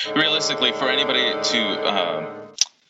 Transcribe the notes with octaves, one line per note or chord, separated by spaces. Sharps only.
A2 D3 G#3 A#3 D#4 A4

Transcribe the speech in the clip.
realistically, for anybody to um,